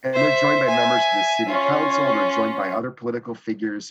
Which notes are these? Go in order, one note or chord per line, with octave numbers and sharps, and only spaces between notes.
C5 E5
E5 G#5
C#4 F4